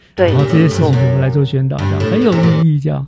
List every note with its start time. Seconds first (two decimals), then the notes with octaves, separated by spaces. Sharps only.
0.18 G2
0.28 G2
0.39 A#2
0.49 A2
0.71 G2
0.93 F#2
1.79 G2
2.00 A2
2.22 D3
2.32 C3
2.43 A#2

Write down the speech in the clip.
对，然后这些事情我们来做宣导，这样很有意义，这样。